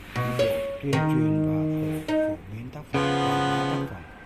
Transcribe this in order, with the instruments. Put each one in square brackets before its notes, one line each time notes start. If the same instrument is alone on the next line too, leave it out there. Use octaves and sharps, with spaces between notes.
[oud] B2
C#5
D#3
D#4
[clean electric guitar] C#3 [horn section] F3 B3